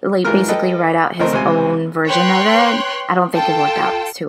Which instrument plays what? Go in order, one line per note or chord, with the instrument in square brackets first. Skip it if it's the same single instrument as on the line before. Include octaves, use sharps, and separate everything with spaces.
[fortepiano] G#2 E3 G3 F4 A#4 F6
A4 B4 D#5 G5
D2 A3 C4 D#4 A#4 C5
C#2 C3 C5 G#5
[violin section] B4 C#5 G5 C6 F#6
F4 A4 G5 A5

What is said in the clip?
like basically write out his own version of it, I don't think it worked out too